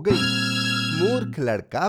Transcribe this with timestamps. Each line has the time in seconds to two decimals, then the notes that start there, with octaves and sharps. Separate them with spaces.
0.10 A#2 G3 C4 E6 F6 G#6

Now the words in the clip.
गई। मूर्ख लड़का